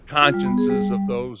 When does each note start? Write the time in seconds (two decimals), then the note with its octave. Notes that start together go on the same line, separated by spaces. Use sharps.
0.22 F4
0.34 G3
0.46 B3
0.58 G#4
0.70 G3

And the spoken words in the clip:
consciences of those